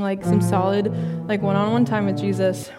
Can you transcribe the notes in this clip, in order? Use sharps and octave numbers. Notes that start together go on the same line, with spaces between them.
A2 F3
A#2 E3
A#2 D#3
C#3
A#2 D3